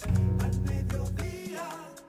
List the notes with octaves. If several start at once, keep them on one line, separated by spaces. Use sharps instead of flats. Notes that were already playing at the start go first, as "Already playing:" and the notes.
A#1 F#2